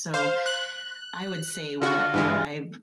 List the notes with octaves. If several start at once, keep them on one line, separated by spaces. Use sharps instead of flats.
C5 F5
F#6
D3 F4 F#4
G2 E3 G#3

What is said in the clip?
So I would say what what I've